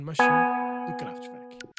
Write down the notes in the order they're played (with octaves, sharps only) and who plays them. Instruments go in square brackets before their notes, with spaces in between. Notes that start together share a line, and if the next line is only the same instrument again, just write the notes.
[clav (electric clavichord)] B3 G#5